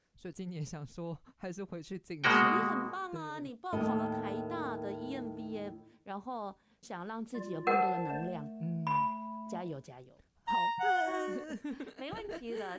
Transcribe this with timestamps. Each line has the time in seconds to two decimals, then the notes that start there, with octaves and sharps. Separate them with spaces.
2.24 B2 G#3 A#3 F#4 G5
3.72 D#2 A2 D#3 D#5
7.35 G3 F4 D5
7.67 A#4 C5 D5 F#5 A5
8.10 A3
8.87 B5
10.48 A#5
10.80 F#5
11.07 F#4